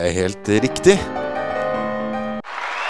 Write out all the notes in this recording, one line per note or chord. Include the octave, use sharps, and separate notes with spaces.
G3
D2
D#4 G4
D2
C4 F#4 A4
D5 F#5
D2
D#5 G5
D2 F#5
C5 D#5
A2 C5 D#5
A2
D#5 G5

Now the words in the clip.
er helt riktig.